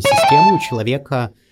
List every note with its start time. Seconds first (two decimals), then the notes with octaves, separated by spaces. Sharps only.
0.05 C#5
0.11 G#5
0.17 E5
0.23 G5
0.29 A5